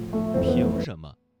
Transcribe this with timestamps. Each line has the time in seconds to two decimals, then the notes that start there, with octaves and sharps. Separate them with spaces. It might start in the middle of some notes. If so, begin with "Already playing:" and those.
Already playing: A2 F3
0.13 A3
0.34 F2 E3 C4
0.48 B3
0.62 A3